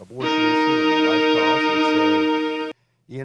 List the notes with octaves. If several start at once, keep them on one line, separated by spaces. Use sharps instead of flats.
D#4 A#4